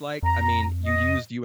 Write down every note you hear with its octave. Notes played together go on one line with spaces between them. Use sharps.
F2 A#5
D#5